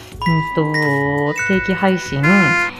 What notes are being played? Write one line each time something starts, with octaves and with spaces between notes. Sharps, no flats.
B5 B6
A#6 B6
F#6 C#7 E7
F4